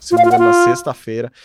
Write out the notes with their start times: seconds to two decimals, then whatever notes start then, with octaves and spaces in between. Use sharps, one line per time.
0.11 F4
0.18 F5
0.25 F4
0.32 F#5
0.38 F4